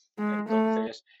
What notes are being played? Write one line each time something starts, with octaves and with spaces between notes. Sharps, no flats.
G#3
A3